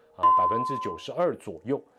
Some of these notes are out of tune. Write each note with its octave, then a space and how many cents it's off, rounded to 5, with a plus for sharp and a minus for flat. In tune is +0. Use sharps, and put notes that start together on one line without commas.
C6 -35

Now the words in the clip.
啊，百分之九十二左右，